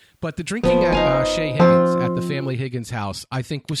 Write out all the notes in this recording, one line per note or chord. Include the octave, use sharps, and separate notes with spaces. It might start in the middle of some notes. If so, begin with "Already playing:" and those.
D1 F3 B3
F#1 D#4 F5 G#5
F3 C4 F4